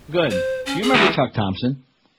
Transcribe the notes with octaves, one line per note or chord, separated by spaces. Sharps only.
C5
C#4
G#4
D2 E3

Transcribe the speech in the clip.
Good. You remember Chuck Thompson?